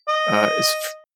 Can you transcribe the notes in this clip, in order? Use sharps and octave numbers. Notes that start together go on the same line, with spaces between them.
D#5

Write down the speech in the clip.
Äh, ist